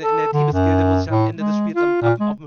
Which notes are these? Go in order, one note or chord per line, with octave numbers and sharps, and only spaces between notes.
A4
D3
F#2
A2
G#3
F4
A#2
G#3